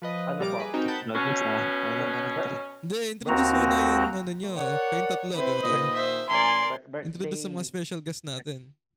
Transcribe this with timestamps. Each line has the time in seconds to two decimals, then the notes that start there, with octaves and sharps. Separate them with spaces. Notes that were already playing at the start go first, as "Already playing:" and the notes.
0.02 F3 B4 D#5
0.40 A#2 G3 A#3 A#5 D6 D7
0.58 G#4 B4
0.73 C4 D#4 F#4 A#4 G5
0.88 F#5 A5 B5 G6
1.14 B2 C#4
3.28 D#2 C4 F#4 A#5
4.56 A#4 C#5 D5 F#5
5.35 C4 E4 B4 C5
5.63 A#2 D#3 D#5
5.94 C5 E5
6.29 A1 A#4 D5 G#5 C6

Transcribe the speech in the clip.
Ano po? Introduce ah. Walang ganun pre. Hindi, introduce Birthday. muna yung ano nyo. Kayong tatlo, di ba? Birthday, Introduce sa mga special guest natin.